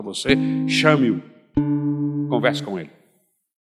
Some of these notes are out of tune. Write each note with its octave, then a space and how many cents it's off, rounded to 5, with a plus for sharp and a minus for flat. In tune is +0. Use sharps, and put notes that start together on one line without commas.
D#3 +20 C4 +5
D3 -35 D4 +0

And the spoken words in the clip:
você, chame-o, converse com ele,